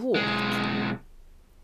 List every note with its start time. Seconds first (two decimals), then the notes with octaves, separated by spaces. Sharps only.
0.15 B1 G#3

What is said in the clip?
huonot.